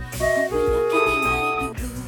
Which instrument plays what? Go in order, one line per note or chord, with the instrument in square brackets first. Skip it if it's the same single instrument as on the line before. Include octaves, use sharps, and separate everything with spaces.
[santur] F#4 [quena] D#5 [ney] E5
[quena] G#4 [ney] A#4
[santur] E4 G4 A4 [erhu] D#6
[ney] F#5